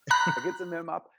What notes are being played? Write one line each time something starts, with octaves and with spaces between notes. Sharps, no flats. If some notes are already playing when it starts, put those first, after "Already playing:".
A#5 B5 F#6